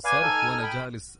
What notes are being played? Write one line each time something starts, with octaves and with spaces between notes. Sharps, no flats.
B4 D5 F5 G#5
D#4 A4 F6
G5 B5